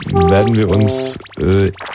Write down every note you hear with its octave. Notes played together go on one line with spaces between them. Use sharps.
G4
C3